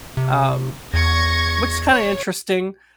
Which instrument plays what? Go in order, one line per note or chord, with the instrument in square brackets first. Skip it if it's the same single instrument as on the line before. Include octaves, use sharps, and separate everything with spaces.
[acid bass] C3
[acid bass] E2 [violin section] C#6 G#6 A#6
[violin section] C#5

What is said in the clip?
um, which is kind of interesting.